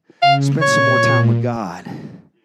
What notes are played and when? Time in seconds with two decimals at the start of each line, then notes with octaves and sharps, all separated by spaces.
0.22 C#3 F5
0.61 A#2 C#5
1.00 A#2